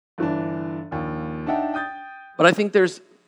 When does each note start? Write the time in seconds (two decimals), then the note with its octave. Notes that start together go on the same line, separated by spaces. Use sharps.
0.18 G1 E3 D4
0.91 A#1 D#2
1.46 D4 D#4 E5 F#5 G5 A5
1.74 G5 D#6 G6 A6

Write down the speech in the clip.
But I think there's,